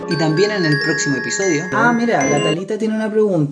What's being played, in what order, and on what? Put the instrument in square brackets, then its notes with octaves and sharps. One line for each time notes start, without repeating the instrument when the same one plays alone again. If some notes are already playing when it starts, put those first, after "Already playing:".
Already playing: [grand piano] F3 G#3 C#4
[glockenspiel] G6
G#6
A#6
G#6
A#6
C7
[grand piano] E3 G#3 C4 [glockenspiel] C7
[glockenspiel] F7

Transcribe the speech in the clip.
Y también en el próximo episodio. Ah, mira, la Talita tiene una pregunta.